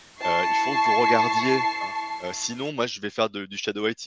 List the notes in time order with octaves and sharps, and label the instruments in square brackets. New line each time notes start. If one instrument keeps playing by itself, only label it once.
[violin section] E4 A5 C#6 C7